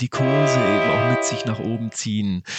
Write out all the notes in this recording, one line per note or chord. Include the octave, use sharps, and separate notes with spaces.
E4 F4 G4 C#5 D#5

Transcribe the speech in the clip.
die Kurse eben auch mit sich nach oben ziehen